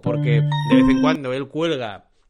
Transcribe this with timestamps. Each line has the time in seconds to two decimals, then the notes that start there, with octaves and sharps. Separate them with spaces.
0.06 D3
0.52 A#5
0.72 C4